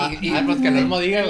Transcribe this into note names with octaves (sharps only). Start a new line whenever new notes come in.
G3
D#4
C#4
D4
C4